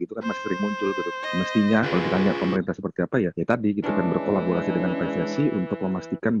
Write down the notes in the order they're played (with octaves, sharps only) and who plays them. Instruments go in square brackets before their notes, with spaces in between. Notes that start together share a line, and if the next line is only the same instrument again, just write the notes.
[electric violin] C5
[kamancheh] D#5
[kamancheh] G#3 B4 [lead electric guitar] F4 G#4
[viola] E3 [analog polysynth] G#3 C#4 D4